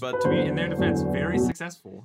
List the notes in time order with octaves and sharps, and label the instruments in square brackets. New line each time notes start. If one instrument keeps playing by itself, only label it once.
[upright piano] B4
E2 D3 F#3 C5
E2 D3 F#3
B2 F#3